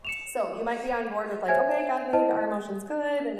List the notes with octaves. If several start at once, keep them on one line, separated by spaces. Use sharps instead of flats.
C#7 E7 F7
C5 C#5 E5 G#5 G#6
E4 C5 D#5 A5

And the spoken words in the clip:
so you might be on board with like, okay, God made our emotions good, and